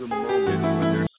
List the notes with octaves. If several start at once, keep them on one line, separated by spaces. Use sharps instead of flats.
G#4
G4
G2 E3 A3 F#4
E4
E4